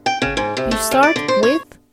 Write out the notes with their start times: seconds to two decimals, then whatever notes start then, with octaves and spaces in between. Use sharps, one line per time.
0.06 G5
0.22 C#3
0.37 G#2
0.57 C3
0.71 A3
0.91 C#3
1.03 D5
1.16 D3
1.28 C5
1.43 C#5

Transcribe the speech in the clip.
You start with